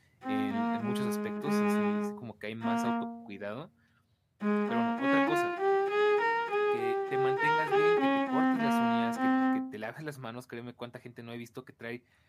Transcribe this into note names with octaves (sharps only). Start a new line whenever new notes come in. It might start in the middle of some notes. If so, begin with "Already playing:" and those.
C4
A#3
G#3
G#3
A#3
G#3
A#3
C#4
F4
G4
G#4
A#4
G#4
G4
G4
A#4
G#4
C#4
C4
A#3
C4